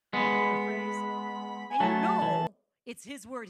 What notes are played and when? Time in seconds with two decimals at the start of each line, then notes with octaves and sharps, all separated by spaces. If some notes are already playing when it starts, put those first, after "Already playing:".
0.13 G#3 B3 B5
1.70 G#5
1.80 F#3 A3 A5
2.22 E3